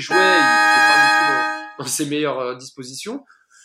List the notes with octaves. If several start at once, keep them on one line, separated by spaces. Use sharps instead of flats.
D#4 G#5